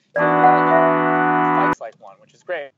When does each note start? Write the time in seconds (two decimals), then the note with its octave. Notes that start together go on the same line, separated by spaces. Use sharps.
0.16 E3 B3 D4 F#4 D5
0.43 F#5
0.71 E5